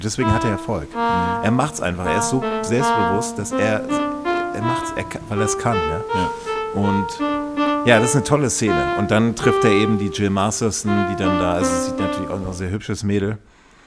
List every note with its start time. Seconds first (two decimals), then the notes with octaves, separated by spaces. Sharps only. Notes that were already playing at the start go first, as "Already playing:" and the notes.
0.21 E4
0.95 A#3
2.05 A#3
2.42 A3
2.79 A#3
3.52 C4
3.89 D4
4.25 F4
4.62 E4
5.36 G4
5.72 A4
6.09 A#4
6.46 A4
6.83 A#4
7.20 D4
7.57 D4
7.93 A4
8.68 F4
9.40 G4
10.87 F4
11.24 D4
11.61 C4
11.98 D4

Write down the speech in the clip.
Deswegen hat er Erfolg. Mhm. Er macht es einfach. Er ist so selbstbewusst, dass er, er macht es, weil er es kann. Ja? ja. Und ja, das ist eine tolle Szene. Und dann trifft er eben die Jill Masterson, die dann da, also es sieht natürlich auch noch sehr hübsches Mädel